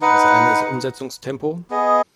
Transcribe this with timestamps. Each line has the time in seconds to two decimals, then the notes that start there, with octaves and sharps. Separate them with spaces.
0.02 D#4 B4 D#5 F#5
1.70 B3 G#4 D#5